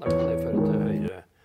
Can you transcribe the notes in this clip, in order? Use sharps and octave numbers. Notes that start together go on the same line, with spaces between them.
E2 C#5
D#3 G#3